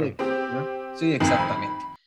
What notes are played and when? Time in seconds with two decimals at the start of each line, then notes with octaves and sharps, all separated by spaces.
0.19 C4 G4
1.20 G#1 F2 D#3 F#7
1.39 B5